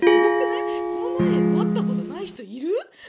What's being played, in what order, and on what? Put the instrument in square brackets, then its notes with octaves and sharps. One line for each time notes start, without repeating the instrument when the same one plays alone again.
[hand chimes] F4 G#4
[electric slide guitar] F3 G#3